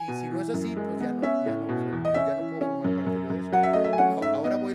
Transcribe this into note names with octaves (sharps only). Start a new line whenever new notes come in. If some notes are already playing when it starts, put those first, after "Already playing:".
Already playing: G#5
B2
E3
F#2
G#3
B3
C#4 E5
A2
B2
E2
D#5
C#4 E5
E3
C#4
F#2
F#2
F#2
F#3 F#5
E5
A3 D#5
E5
G#5
C#4 F#5
G#2 E5
B3 D#5